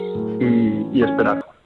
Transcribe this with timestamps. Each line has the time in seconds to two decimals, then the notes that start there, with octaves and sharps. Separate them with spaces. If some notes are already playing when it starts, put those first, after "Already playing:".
Already playing: F#3 G#4 A#4
0.15 A2
0.43 C#4
0.72 E3
1.02 C#4